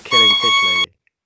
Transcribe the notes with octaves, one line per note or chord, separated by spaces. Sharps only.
C#6
C#6